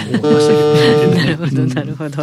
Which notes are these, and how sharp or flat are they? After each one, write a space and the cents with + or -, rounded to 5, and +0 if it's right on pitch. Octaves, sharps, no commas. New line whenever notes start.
D3 +35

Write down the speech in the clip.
思いましたけどね。なるほど、なるほど。